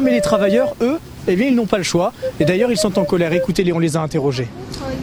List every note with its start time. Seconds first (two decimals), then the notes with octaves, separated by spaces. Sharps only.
0.04 D5
2.22 C5
2.40 D5
2.59 C5
2.77 D#5
2.95 D5
3.32 C5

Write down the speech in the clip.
Mais les travailleurs, eux, eh bien, ils n'ont pas le choix. Et d'ailleurs, ils sont en colère. Écoutez-les, on les a interrogés.